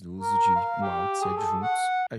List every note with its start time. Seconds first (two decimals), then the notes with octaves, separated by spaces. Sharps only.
0.20 A#4
0.55 F5
0.82 G4
1.22 G#4
1.37 A4
1.62 F#5